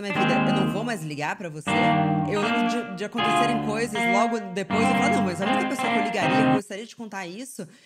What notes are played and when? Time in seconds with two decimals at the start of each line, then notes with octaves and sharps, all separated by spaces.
0.10 D4
0.15 D#2 D#3 G#3 C4
1.67 G2 D#3 A#3 D4
2.36 D#4
2.43 A#3 D4
3.18 D2 D3 F4 G#4
3.95 A#3
4.70 G2 D3 A#3
4.82 C4
4.94 A#3
5.42 A#3
5.46 G#3 C4
5.79 C4
5.84 A#3 D4
6.22 D2 C3 D#3 C4 D#4